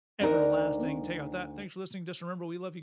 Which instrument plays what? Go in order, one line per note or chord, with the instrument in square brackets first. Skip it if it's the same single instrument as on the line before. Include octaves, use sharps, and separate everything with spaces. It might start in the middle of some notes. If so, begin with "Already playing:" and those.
[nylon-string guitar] D2 D4 D#4 A#4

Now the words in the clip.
Everlasting. Take out that. Thanks for listening. Just remember, we love you.